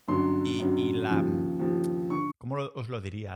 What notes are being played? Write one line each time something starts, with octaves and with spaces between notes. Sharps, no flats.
G1 F#2 D3 F#3 C6
G1 F#2 D3 F#3
D#2 C#3 F3
D#2 C#3 F3
D3 C#6